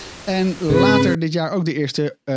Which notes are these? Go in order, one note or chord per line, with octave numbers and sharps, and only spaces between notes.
G#2 C#3 C4 G#4 B4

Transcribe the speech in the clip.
En later dit jaar ook de eerste